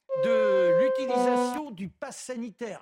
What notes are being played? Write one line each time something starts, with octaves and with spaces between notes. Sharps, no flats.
C5
B3